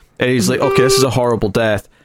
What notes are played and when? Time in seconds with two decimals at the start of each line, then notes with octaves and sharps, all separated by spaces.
0.61 G4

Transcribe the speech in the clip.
and he's like, okay, this is a horrible death.